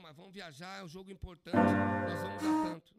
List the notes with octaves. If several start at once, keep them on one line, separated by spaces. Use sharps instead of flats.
G2 A#2 C5
D#4